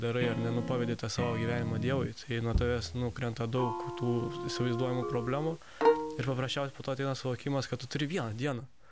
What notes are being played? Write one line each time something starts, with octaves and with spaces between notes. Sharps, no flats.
E3 A#3 C4 C#4
F#2 D#3 D#5 B5
E2 E3
F4 A5 B5 C#6
G#4
D#3 A#4